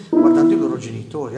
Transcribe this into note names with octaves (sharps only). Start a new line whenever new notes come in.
D#4
B3 E4